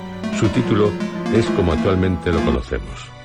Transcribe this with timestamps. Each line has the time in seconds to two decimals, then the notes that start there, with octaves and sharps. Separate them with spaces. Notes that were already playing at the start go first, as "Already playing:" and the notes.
Already playing: F#3
0.24 A3
0.33 G#3
0.44 G3
0.54 F3 F#3
0.84 F#3
1.00 G#3
1.15 F3
1.26 A#3
1.30 F3 G#3
1.46 E3 A3
1.71 A#3
1.77 A3
2.33 A3
2.37 F3 A#3